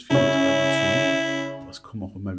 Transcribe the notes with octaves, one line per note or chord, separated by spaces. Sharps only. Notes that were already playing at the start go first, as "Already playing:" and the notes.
C#3 C#4 E4